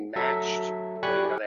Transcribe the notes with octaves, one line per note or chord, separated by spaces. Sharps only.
F#3 A4 E5
G4 D5 G#5 B5 C#6 F#6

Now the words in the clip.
matched the, you know, they